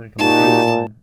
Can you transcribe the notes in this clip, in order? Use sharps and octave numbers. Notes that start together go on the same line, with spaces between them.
A#2 D#4 F#4 G4 A5